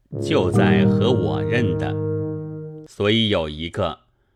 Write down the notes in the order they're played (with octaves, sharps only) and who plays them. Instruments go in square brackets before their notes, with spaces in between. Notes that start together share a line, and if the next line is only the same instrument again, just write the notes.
[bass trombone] C#2 [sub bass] G#2
[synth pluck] A#2 G3 [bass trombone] D#3 [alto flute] A#4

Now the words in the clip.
就在和我认的。所以有一个